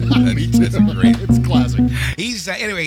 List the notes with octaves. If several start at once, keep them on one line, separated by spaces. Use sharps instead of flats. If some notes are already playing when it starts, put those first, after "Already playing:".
Already playing: B1 A#2
C#4
B3
A#3
G#3
A#3
C#2 B2 A#3
B3
B3